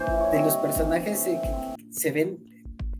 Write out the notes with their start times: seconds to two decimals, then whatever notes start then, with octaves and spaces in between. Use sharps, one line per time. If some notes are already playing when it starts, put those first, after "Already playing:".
Already playing: E3 C5
0.20 C#5
0.31 C4 D#5
0.73 E3
1.12 A3
1.53 C4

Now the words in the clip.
de los personajes eh, que, se ven,